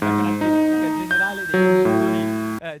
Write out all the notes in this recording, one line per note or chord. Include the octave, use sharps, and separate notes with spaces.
G#2
D#4
G6
F#3
A2